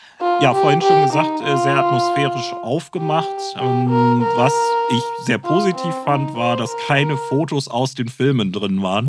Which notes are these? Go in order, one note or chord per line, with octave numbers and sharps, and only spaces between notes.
F4
G4
G4
D#4
F4
G4
G4
A#4
A#4
F4
C4
D#4
C5
A#4
A#4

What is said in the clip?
ja, vorhin schon gesagt, äh, sehr atmosphärisch aufgemacht. Ähm, was ich sehr positiv fand, war, dass keine Fotos aus den Filmen drin waren.